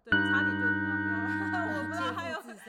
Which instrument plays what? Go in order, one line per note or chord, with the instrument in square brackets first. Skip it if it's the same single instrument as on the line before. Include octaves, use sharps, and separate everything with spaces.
[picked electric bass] G2 [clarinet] D#4 [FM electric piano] F#6